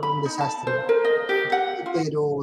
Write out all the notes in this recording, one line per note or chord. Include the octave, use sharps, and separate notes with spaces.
B5
D#4
A5
C5
A#4
D#5
G4
F#5
F4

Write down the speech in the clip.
un desastre. Pero